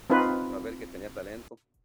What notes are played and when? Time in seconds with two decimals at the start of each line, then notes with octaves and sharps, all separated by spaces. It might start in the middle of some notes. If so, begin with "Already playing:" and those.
0.10 C4 D#4 F4 B4